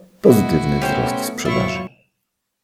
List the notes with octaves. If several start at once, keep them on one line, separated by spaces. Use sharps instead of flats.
E4 F#4 D#5
A3 B3 C#4 G4 C5
G#1 F#3 E4 F4 E5 C#6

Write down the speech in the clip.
pozytywny wzrost sprzedaży.